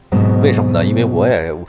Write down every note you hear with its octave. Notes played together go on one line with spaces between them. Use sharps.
G#2 B2 F#3 C4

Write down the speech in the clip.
为什么呢？因为我也